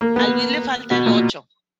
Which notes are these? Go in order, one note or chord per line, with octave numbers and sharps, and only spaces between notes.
A#3
B3
B2
A#2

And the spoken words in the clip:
A Luis le falta el ocho,